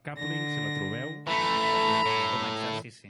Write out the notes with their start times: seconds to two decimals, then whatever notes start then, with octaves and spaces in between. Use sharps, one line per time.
0.17 D3 A#6
1.27 E3 A3 A4 A#5 B5
2.06 A2